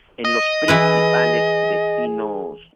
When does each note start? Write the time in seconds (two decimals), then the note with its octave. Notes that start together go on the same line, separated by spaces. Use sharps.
0.25 D#5
0.68 E3 E4 G#4 B4